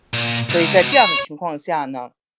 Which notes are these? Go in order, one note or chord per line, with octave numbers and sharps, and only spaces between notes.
A#2
C#2
B2
C#5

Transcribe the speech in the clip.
所以在这样的情况下呢，